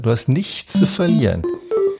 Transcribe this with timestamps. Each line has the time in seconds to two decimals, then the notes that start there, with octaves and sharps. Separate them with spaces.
0.75 G3
1.09 A3
1.44 F4
1.71 A4
1.77 G4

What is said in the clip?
Du hast nichts zu verlieren.